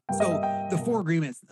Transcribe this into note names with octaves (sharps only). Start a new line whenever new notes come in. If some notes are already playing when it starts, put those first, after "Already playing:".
G2 G3 A#3 G5
D#5
E5
G5
B2 G3 A#3